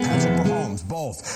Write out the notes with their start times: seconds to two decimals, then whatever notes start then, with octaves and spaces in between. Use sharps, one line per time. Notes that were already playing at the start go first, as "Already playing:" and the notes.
Already playing: G#3 B3
0.10 C3 E3
0.26 F2
0.44 C3 G#3